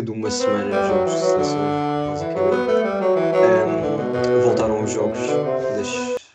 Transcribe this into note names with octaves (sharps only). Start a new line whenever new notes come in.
B3
C4
B3
A3
G3
F#3
E3
F#3
D3
E3
F#3
B3
A3
G3
F#3
E3
F#3
F#3
E3
D3
B2
B2
A2
B2
A2
B2
D3
C3
C3
B3
B3